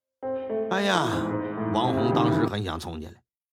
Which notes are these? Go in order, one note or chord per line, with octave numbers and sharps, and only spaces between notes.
C4
A3
E3
G#2
G#2
A2
C3
C#3
D#3
E3